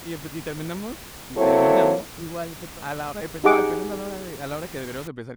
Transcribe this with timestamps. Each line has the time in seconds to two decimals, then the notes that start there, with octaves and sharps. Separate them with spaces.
1.37 F#3 A#3 C4 E4 A4 C#5
3.44 D#4 G4 G#4 F#5 D6